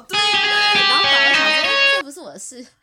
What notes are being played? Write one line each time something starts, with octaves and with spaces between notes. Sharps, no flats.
G#4
G4
G#4
G4
C#4
D#4
C#5